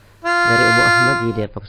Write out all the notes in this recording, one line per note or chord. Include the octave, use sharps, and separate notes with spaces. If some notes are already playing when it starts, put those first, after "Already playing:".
F4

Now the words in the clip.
Dari Ummu Ahmad di Depok.